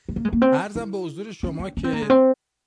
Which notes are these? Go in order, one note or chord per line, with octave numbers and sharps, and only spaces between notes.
G#3
A#3
G#3
A#3
C4
E4
C#4
C4
C#4
C4
A#3
G#3
C4